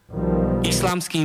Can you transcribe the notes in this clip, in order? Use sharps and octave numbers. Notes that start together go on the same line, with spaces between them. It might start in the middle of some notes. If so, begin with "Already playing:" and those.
B1 B2 D#3 F3 G3